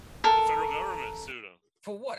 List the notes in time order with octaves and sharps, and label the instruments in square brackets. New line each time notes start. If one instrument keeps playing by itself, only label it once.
[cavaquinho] A4 A#4